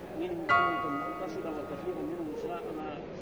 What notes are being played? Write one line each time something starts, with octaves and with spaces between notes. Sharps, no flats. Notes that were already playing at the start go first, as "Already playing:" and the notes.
F5 C#6 D#6 F6 B6